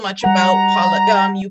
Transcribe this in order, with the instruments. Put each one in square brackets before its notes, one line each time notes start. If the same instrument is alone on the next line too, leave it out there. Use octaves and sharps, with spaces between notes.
[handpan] G3 F#5 [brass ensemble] A#5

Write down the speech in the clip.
much about Paulette, um, you,